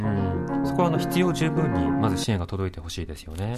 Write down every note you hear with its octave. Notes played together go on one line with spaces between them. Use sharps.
C#3
A#3
F3
C#4
C#3
A#3
F3
C#4
C#3
A#3
F3
C#4
C#3
A#3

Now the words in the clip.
うん。そこはあの必要十分に、まず支援が届いてほしいですよね。